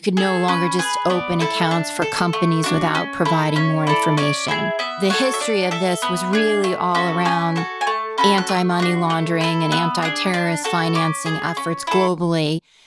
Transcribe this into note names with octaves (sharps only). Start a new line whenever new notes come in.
G#4 A4
C#4 B4
G#4 B4
B3 D5
E4 A4
D4
A4
A3
D4 F#4
C#4
E4 A4
C#4 C#5
E4 A4 D5
C#4 D5
E4 G#4 E5
B3 E5
F#4 A4 C#5
E5
D4 D5
A4 E5
B3
D4 G#4
A3
C#4 F#4 A4
C#4 G#5
F#4 A4
G#5
A3 A5
C#4 F#4 A4 B5
F#6
A3 E6
D4 F#4
A3
E4 A4
B3 E6
D4 G#4
D4
F#4 A4
C#4 D6
G#4
C#4
E4 A4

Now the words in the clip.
could no longer just open accounts for companies without providing more information. The history of this was really all around anti money laundering and anti terrorist financing efforts globally.